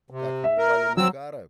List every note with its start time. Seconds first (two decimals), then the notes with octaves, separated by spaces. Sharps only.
0.10 C3
0.44 E5
0.58 A#4
0.97 F#3 C4 E6